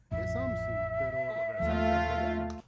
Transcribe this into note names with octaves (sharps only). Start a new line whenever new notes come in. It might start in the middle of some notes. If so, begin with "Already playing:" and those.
A1 F2 E5
D#2 F3 A3 F4